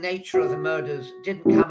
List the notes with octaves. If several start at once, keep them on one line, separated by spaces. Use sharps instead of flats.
F#4
A2 E3 G3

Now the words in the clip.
nature of the murders didn't come